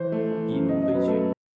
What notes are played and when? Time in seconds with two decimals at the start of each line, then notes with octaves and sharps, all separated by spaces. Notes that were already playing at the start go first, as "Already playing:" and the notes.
Already playing: E3 C5
0.12 A3
0.31 E3
0.51 F#2
0.69 B2 D#5
0.82 D#5
0.89 F#3
0.95 B4
1.07 A3 A4